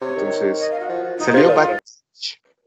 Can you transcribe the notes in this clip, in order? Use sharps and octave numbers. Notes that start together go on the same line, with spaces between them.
C3 C#5
D#3
D#5
F5
F#4
F3
F3
D#4
D#3
F4
A#2
G#2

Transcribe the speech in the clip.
Entonces, salió Bad Batch.